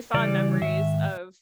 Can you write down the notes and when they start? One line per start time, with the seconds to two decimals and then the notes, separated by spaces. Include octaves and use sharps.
0.14 C#3 E3 G3 D5
0.61 G#2 D#3 E5